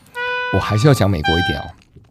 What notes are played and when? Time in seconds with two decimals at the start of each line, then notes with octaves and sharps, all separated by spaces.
0.16 B4
0.63 D6
1.24 G5